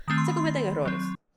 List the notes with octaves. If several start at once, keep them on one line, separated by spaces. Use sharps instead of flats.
D#3 A3 C4 D#6
C6
B5
C6
F#3 C4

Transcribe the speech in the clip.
se cometen errores.